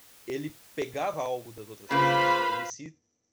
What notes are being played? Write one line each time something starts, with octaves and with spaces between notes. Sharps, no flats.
C#3 A#3 F4 B4 C5 F5 B5